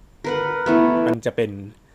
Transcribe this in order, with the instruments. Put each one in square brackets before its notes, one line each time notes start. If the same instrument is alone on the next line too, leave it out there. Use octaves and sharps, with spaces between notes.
[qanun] A#4 B4 F#5
E3 A3 B3